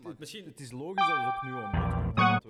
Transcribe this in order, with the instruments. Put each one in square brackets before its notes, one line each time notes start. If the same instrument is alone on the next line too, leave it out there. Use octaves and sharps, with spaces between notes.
[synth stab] G5 D6
[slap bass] A#1 E2
[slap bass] A2 F#3 A#3 [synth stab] F#5 C#6 D#6